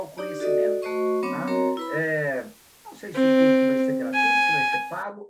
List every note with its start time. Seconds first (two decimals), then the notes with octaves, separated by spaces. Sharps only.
0.18 D4 D#4 G4 D5
0.40 F#4 A4 D5 D#5 D#6
0.82 A3 F#4 C5 D#5 C#6
1.23 F#3 B3 C4 D4 C#5 D6
1.47 C4 F#4 A#4 C#5 D#5 A#5
1.77 E4 B4 B5
3.15 C4
4.14 G#5